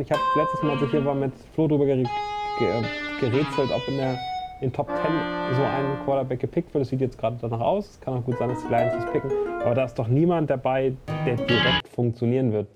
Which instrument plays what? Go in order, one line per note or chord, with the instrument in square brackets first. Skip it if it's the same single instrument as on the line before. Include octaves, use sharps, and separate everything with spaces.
[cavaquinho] C5
[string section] A#3
[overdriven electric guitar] G#4
D4
C#3
B4
F#5
[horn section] F3 D4
[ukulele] B4
D#4
F#4
E5
F4
B4
G#4
F4
D5
[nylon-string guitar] D#3 E3
C#4
[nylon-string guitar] D3 F3 [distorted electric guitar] C#4
[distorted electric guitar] G#4 B4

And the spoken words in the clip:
Ich habe letztes Mal, als ich hier war, mit Flo drüber gere- ge- gerätselt, ob in der in Top 10 so ein Quarterback gepickt wird. Das sieht jetzt gerade danach aus. Es kann auch gut sein, dass die Lions was picken. Aber da ist doch niemand dabei, der direkt funktionieren wird.